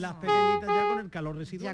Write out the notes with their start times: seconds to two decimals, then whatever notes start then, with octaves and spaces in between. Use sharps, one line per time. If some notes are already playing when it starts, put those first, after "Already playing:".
0.28 G#4
0.68 G#4